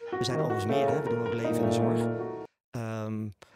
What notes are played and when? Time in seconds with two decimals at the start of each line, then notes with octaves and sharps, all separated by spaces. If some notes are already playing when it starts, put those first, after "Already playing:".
Already playing: A#4
0.12 F#4
0.31 C3 D#3 F#4
0.50 F#4
0.69 C#3 A3
0.88 A#4
1.07 A#4
1.26 A#4
1.44 A#2 D#4
1.63 A3
1.82 A3
2.01 A#4
2.20 F#4